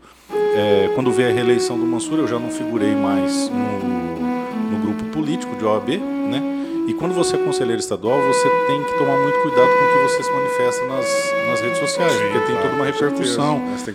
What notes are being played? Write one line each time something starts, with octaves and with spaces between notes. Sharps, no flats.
G#4
F#4
E4
D#4
C#4
B3
B3
B3
A3
B3
C#4
E4
F#4
B4
B4
B4
B4
C#5
B4
A4
C#4
B3